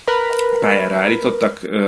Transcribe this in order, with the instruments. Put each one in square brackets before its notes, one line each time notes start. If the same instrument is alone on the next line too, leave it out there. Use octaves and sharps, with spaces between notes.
[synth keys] A#4 B4 B5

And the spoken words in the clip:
pályára állítottak,